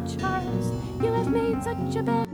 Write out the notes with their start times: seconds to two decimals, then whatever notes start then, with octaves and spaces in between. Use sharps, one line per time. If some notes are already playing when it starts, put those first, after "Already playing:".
Already playing: F2 C#3 A#3
0.20 F1
0.47 A#2
0.74 C2
1.00 A#2 C4
1.27 C2 C#4
1.53 F#1 C4
1.81 C#3
2.08 A#3